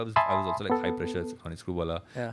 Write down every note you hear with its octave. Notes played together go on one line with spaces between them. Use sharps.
E5 G#5 A5 B5 C6 D#6
B3 A4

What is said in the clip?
I was I was also like high pressure Ronnie Screwvala, Yeah.